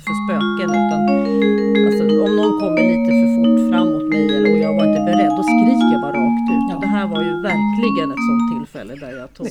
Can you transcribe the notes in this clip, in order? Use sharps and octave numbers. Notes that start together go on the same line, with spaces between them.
G#3 C#6
F4
F5
G#3 G#5
F5
C#4 C#5
A#4
G#3 G#4
A#4
G#3 G#4
A#4
D#4 A#4
G#4
D#4 A#5
D#5
A#3 C#5
A#3
D#4
D#4
G#3 A#4
G#4
G#3 A#4
C#5
D#4 D#5
F5
D#4 F5
G#5
A#3 F5
F4 G#5
A#3
C#4
G#3
F4
G#3 A#5
C#4 C#6
A#3 D#6
A#5